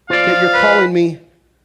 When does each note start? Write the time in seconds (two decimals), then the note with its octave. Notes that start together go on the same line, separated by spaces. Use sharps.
0.10 F3 F4 D5 F5
0.54 B4